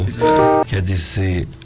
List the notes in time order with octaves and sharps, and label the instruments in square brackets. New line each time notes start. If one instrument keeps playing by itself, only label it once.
[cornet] D#4 [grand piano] A#4
[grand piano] G4